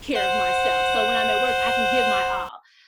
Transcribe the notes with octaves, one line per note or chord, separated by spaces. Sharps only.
C5 F#5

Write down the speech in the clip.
care of myself. So when I'm at work, I can give my all.